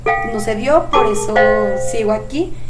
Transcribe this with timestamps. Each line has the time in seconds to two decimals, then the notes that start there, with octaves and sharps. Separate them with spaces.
0.06 A4 F5 G5
0.93 G#4 A#4 A5 D6
1.36 C5 D#5 F5 G5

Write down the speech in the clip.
no se dio, por eso sigo aquí